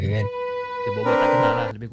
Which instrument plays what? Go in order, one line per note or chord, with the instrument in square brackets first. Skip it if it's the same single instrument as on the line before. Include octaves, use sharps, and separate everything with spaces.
[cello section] B4
[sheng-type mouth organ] C4 D4 A#4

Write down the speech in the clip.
kan. Dia buat-buat tak kenal lah lebih